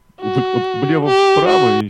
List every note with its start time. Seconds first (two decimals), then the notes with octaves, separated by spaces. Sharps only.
0.21 F#4
1.06 G4
1.48 F#4